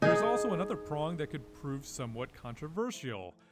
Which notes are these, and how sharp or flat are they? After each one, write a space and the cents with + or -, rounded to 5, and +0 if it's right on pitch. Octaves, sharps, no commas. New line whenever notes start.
D#4 -5 G#4 +10